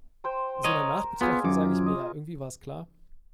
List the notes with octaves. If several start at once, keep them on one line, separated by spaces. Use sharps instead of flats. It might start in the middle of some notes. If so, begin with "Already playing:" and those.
C5 G5 C6
A#4 C#5 D#5
B3 F4 G#4 D5
F#2 D6
D#5